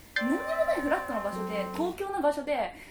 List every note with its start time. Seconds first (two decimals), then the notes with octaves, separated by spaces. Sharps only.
0.16 C4 D5 G6 A6 C7
1.33 F#3 A4